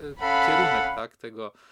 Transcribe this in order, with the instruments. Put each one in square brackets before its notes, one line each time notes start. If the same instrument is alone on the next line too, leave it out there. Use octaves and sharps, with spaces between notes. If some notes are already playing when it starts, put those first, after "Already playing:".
[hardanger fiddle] C#4 F5 [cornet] A4 [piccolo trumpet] F#5 [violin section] B5